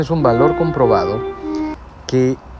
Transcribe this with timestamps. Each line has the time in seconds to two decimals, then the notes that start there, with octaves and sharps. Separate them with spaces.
0.22 F4
0.81 G4
1.41 D#4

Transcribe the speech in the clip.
es un valor comprobado que